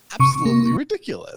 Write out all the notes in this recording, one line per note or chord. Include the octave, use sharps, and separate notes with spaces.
C3 C#6
A#3